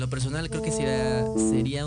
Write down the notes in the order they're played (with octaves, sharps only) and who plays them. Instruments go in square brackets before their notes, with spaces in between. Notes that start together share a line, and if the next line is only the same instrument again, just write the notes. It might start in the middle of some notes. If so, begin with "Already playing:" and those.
[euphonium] A3
[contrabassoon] A2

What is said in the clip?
lo personal creo que sería, sería